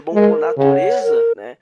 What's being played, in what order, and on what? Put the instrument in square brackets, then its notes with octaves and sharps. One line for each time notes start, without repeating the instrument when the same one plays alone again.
[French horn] G#3 [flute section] A#4
[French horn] C#3 [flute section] C#5 F#5
[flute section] A#4